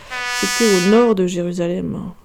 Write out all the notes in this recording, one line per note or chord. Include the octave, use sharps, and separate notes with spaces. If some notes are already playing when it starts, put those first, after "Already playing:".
B3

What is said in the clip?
C'était au nord de Jérusalem.